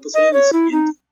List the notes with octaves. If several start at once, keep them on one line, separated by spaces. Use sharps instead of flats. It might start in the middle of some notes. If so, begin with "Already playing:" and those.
D#5
C#5
E4
D#4